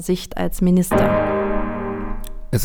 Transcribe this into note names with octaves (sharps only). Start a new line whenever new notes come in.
D#2 G#2 G3